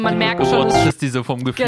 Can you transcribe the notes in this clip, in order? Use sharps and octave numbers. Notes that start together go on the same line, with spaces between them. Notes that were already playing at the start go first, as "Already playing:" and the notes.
F3 F5
C3 G5
G5
A2 F5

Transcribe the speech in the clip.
man merkt Geburt schon, es Christi so vom Gefühl.